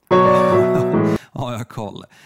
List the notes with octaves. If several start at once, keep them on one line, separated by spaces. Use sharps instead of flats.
B2 F#3 C#5
D5
D5
B2 F#3 E5
A2 E3 G#3